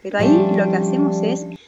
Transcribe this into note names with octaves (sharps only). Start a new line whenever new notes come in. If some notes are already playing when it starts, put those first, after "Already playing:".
F3 G3 A3 C#4 D4